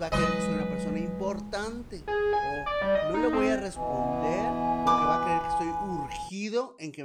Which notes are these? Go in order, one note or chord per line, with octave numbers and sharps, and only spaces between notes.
E3 F#3 G#3 B4 D#5
G#4
G#5
D5
G3
D#5
D#4
C4
B2 E3 G#5
B4 D6